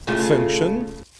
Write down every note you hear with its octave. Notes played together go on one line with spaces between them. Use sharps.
C#3 A3 F4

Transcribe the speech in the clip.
function,